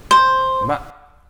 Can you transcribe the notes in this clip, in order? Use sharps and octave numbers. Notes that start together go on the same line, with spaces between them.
C5